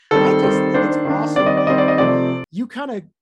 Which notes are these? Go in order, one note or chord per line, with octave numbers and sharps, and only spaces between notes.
D#3 G3 C4 A4
D#3 G3 C4
D#3 A#3 D4 C5
D#3 A#3 D4
D#3 G3 C4 D5
D#5
D5
D#3 G3 C4 D#5
D5
D#5
C3 F3 A3 C4 D5